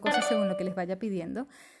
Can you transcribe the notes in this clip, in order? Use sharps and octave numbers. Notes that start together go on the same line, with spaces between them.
D4
F#5
D5